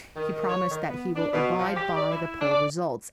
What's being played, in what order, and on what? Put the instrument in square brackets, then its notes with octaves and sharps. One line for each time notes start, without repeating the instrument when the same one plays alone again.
[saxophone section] D#3
C#5
D#3
B3
D4
B2
F3
G4
D5
E4
D4
D5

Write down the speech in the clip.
He promised that he will abide by the poll results.